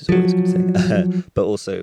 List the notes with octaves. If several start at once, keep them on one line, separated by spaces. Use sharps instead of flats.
F3 F#3